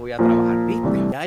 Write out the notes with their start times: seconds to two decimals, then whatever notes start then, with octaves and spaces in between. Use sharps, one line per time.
0.19 A#2 F3 A#3
0.83 C2 C3 E3 A3 D4